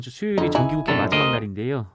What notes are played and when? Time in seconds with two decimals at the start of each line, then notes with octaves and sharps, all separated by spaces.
0.38 F2 D3 D#4
0.55 E3 D#4 E4 G#5
0.88 F#2 C3 F#3 D4 A4
1.12 D2 A#4 C5 D#5 D#6 D7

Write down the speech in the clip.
주 수요일이 정기국회 마지막 날인데요.